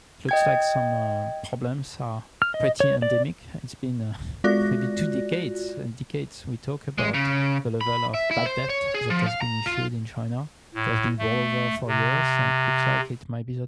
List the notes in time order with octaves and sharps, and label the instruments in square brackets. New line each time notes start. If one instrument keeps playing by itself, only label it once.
[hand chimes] D#5 G5 G#6
[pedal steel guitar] F6
D#5
C#5
D5
[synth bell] G#3 F4 F#4 D5 F#6 A#6
[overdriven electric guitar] G#3
C#3
B5
E5
E4
C5
C#5
G#4
F3
F5
A#5
F4
[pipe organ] A2
A3
C3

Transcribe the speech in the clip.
It looks like some uh, problems are pretty endemic. It's been uh, maybe two decades and decades we talk about the level of bad debt that has been issued in China. It has been rolled over for years, and it looks like it might be the